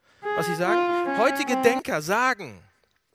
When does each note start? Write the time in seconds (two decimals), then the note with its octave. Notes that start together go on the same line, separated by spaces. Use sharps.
0.24 G#4
0.65 F4
1.06 C#4
1.47 C4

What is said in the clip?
Was sie sagen? Heutige Denker sagen,